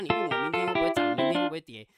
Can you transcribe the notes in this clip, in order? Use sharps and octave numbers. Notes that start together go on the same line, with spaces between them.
F4 A4
G4 A#4
F4 A4
A4
E4 G4
D4 F4
C4 E4
D4 F4